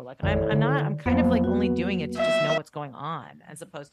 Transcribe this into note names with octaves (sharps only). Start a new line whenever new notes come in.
A1 F2 A2 D#3 D5
D3 D#3
F2 F3 F#3 A#3 B3
B3 F#4
E5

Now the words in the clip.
Like I'm, I'm not. I'm kind of like only doing it to just know what's going on, as opposed